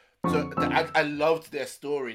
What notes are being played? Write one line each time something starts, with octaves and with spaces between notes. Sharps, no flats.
F2 D3 F3 C#6
F2 D3 F3 E6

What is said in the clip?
So the, I I loved their story.